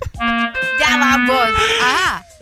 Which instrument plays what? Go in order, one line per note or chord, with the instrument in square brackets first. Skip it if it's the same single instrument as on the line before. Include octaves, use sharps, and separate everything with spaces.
[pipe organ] A#3
C5
B3
A4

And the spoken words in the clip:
Ya va vos. Ajá.